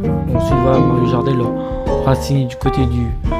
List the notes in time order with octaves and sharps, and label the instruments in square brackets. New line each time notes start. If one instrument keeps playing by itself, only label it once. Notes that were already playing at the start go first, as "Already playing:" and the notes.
[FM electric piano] C#2 F#2 D#3
D3 E3 A#3 C4 D#4 G#4
D2 G#4 C#5 A5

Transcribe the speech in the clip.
Ensuite, voilà, Mario Jardel signé du côté du,